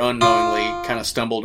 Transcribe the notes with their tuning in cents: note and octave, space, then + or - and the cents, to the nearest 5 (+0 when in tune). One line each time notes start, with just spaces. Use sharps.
F4 +0 D#6 -45